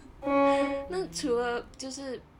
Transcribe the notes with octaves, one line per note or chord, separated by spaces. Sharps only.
C#4